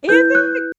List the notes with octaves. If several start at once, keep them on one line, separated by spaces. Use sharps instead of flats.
E4 B4 G6
F#6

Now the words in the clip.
Is it?